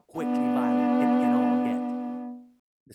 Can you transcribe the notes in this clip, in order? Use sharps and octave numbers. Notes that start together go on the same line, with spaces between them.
B3 D4